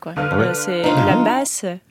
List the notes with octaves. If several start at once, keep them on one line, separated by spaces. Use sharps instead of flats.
D3 B4 F5 F6
D4 D#4 F4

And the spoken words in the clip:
Quoi. Ah ouais Euh, c'est Ah la oui. basse,